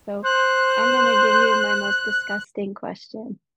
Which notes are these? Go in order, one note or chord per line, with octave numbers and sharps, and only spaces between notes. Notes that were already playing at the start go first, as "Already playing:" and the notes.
C5 F#6